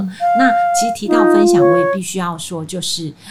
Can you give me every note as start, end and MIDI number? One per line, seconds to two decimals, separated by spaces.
0.21 0.92 77
1.07 1.41 63
1.07 1.89 65
1.59 1.93 73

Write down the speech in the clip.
嗯那其实提到分享，我也必须要说，就是